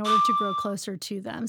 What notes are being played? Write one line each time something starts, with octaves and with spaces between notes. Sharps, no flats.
D6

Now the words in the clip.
order to grow closer to them.